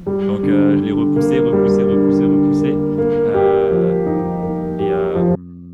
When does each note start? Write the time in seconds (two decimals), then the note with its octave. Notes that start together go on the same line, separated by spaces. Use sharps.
0.07 G3
0.43 D3
0.79 D3
1.16 A#3
1.53 G3
1.89 D3
2.24 D3
2.61 A#3
2.98 A#3
3.34 G4
3.71 F3
4.06 D#4
4.43 A#3
4.79 G4
5.15 F3